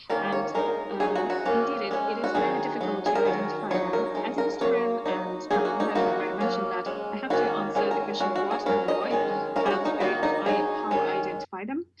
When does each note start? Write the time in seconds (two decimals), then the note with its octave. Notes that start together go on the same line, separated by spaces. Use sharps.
0.10 D#3 A#3 C#4 A#4
0.32 C#5
0.55 G#3 D#4 A#4
1.00 F#3 D#4 G#4
1.15 F#4
1.30 F#4
1.45 D#3 A#3 C#4
1.91 G#3 C#4
2.24 F#4
2.35 D#3 F#3 D#4 G#4
2.81 F#3 D#4
3.06 G#4
3.15 A#4
3.25 D#3 F#3
3.71 F#3 C#5
3.74 D#4
3.93 A#4
4.15 G#3 D#4
4.38 A#4
4.61 F#3 A#3 C#5
5.06 F#3 D#4
5.51 F#3 A#3 D#4 G#4
5.65 F#4
5.80 D#4
5.95 D#3 F#3 A#3 D#4 F#4
6.41 F#3 A#3 C#4
6.86 G#3 C#4
7.30 D#3 A#3 C#4 F#4
7.75 D#3 G#3 C#4 G#4
7.91 A#4
8.20 G#3 C#4 F#4
8.35 F#4
8.51 G#4
8.66 F#3 A#4
8.69 C#4
8.88 D#5
9.11 D#3 G#3 C#4
9.56 C#4 A#4
9.60 G#3
9.66 G#4
9.71 F#4
9.85 D#4
10.00 D#3 A#3 D#4 F#4
10.23 D#4
10.46 F#3 D#4 G#4
10.91 D#3 G#3 C#4